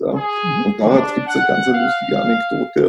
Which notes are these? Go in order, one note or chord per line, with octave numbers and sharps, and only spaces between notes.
G#4
D4
F#5
F5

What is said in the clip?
Ja? Mhm. Und da gibt es eine ganz lustige Anekdote.